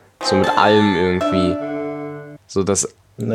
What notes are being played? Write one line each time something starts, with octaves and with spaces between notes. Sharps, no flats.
F3 G#3 C4
D4 A5
D4 E5
D3